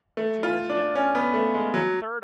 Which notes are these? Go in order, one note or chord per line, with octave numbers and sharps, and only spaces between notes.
A3
F4
D4
C#4
B3
A3
G#3
F#3